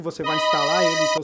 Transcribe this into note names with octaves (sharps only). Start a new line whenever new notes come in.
D#5 B5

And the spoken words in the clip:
você vai instalar ele no seu